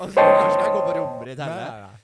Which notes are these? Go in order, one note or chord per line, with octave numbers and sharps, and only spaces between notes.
C5 C#5 D#5 G5 A5 C6